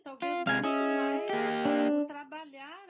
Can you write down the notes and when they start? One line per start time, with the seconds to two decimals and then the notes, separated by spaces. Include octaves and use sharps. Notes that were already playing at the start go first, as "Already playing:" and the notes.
0.22 F4
0.47 C3 G#3 F5 G#5
0.64 C#4 G#4 D#5 E5
1.29 A#3 G4
1.65 D4